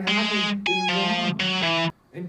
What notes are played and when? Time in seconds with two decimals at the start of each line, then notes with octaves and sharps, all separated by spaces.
0.08 G#3
0.67 G#5
0.89 F3
1.40 F#3
1.63 E3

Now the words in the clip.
having is wrong. And